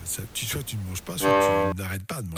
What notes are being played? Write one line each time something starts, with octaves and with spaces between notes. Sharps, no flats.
G2